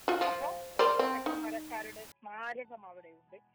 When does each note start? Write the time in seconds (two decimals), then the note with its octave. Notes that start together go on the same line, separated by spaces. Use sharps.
0.08 F4 F#4
0.21 F3
0.79 A#4 C5 D5
0.99 C4
1.26 D#4